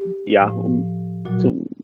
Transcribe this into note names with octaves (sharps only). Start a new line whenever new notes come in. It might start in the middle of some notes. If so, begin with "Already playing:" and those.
Already playing: G4
A2 F3
A#2 F#3 F#4